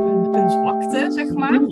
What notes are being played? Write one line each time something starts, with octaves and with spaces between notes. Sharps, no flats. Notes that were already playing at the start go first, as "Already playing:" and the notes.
Already playing: A3 G4 E5 G5
A3 G4 E5 G5
B3 D4 A4
B3 D4 A4